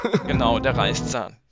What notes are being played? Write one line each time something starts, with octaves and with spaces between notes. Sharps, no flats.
F#1 B1 F2 A2 F#3 C4
G#1 B2 D3 E3 B3